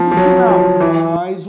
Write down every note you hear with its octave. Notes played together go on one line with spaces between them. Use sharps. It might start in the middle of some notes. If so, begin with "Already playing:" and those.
Already playing: F3
F3
F#3
F3
E3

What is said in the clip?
do final, mais